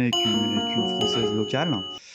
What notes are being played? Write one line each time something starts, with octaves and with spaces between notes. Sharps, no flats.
F4 F#7
A#3
A#3
F#3
G#4 F#7
G#4